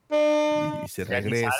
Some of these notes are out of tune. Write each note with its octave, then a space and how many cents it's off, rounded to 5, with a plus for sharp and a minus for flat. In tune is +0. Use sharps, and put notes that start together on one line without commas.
D4 +40